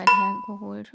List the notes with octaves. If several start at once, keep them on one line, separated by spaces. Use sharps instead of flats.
B5